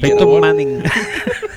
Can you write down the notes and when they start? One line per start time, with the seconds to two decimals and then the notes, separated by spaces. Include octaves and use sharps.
0.05 G#4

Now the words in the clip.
Payton Award? Manning.